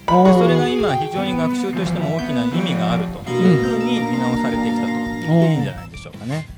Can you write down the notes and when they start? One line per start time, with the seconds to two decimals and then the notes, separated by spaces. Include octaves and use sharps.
0.08 B5
0.25 F#4 G#4
0.89 G5
1.18 B3
1.74 E3 F3
2.01 E5
2.19 B3
2.53 F3 G4
3.27 B2 A#3 D4 F5 A#5